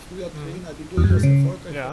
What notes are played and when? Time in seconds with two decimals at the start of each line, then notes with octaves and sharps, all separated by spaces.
0.97 E2
1.04 G2
1.10 F#2
1.17 G#2
1.23 C#3